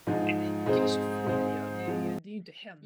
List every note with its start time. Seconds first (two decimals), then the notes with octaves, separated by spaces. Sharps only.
0.07 G#2 F3 G#3 D#4
0.66 G#2 G#3 C4 G#4 C5
1.26 G#2 G#3 C4 G#4 C5
1.86 C3 F3 G#3